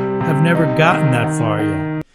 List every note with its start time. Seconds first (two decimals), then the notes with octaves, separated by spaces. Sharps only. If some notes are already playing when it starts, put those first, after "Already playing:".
Already playing: C3 G3
0.21 C3
0.55 D#4
0.91 D#3
1.24 D#3
1.59 D#3